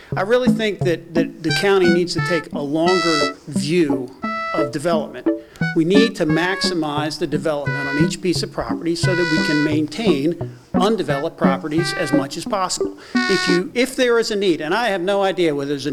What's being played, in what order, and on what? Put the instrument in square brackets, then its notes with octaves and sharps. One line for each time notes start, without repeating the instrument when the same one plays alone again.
[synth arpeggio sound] C#3
E3 A3 C#4
C#3
E3 A3 C#4
[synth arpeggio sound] D3 [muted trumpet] G5
[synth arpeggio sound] G3 B3 [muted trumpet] F#5
[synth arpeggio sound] D3 [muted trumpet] A4
[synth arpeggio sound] G3 B3
[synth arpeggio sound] G3 [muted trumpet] E5
[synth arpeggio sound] C#4 F#4 A4 D5
G3
C#4 F#4 A4 D5
[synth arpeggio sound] A3 [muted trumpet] E5
[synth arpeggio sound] E4 A4 D5
A3
E4 A4 D5
[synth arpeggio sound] E3 [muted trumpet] F#5
[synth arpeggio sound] G3 C#4 F#4 [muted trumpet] D5
[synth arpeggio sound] E3 [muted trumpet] C#5
[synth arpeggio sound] G3 C#4 F#4
C#3
E3 G3
[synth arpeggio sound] C#3 [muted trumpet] B4
[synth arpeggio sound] E3 G3
C#3
G3 C#4 E4 G4
[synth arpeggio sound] C#3 [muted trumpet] B4
[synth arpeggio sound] G3 C#4 E4 G4
B2
F#3 B3 F#4
B2
F#3 B3 F#4
[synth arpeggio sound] D3 [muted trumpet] A4
[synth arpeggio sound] F#3 C#4 F#4 C#5 [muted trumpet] A4
[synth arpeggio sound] D3 [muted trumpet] G4
[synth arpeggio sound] F#3 C#4 F#4 C#5
B3
D4 G4
[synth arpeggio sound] B3 [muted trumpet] F#4
[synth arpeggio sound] D4 G4